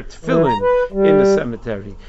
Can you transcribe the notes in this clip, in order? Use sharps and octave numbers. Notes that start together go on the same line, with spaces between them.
E3
A#5
B4
G3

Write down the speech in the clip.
tefillin in the cemetery.